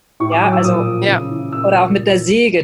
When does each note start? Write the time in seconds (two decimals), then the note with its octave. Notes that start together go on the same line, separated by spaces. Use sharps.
0.20 A2 C#6
0.31 D6
0.41 F#3 D6
0.53 E6
0.64 A#2 D#6
0.86 F3
1.08 C#3
1.30 E3
1.52 A#2 E6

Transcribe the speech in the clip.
Ja, also ja. oder auch mit der Säge.